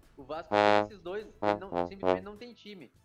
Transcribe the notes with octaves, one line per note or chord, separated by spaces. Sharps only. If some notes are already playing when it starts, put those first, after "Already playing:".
G#2
G#2
F2
F#2